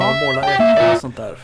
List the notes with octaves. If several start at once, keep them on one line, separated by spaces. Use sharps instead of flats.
E5
G4 G5
A#3 E5
F4 D5